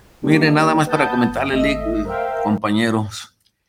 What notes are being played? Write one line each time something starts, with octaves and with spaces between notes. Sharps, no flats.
G3 A#3 D4 D#4 G4
B4 F#5 A5 D#6 G6
G1
G#1 A3 D#5 E5
A#4 C5 E5 F5 G5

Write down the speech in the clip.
Mire, nada más para comentarle, compañeros.